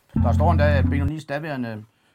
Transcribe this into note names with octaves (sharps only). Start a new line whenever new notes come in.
F2 C3 A3 B3
B3 C#4